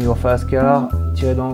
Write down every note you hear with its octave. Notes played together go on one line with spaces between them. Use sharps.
E1
B3
E2